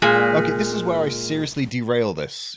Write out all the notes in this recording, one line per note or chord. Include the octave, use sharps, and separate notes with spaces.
A#2 G#3